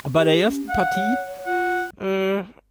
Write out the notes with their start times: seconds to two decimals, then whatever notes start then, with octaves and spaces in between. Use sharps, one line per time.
0.15 G4
0.46 C#4
0.69 F5 F#5
0.94 C#5
1.46 F4 F#5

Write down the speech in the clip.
Bei der ersten Partie äh,